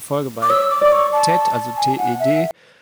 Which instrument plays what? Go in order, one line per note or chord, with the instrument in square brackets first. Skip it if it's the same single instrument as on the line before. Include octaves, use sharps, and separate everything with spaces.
[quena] D6
[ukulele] C#5 [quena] E6
[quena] D6
[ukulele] D5 [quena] D6
[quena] C#6
A5
G#5
F#5
E5